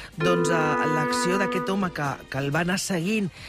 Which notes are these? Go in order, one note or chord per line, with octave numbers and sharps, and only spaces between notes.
B3 C4 F4 A4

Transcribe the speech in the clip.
doncs, a, l'acció d'aquest home que, que el va anar seguint